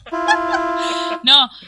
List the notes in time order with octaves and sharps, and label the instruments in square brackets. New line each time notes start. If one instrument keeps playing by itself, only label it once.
[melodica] E4 F4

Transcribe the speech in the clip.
No,